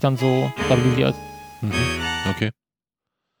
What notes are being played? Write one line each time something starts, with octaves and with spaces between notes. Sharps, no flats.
E4 G#4
D#2 D3 G#3 G#4 G6
G#5
E2 F#4 C#5 D#6 G6 G#6
F#5 A5 A#5 D6 F#6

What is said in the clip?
dann so stabilisiert. Mhm. Okay.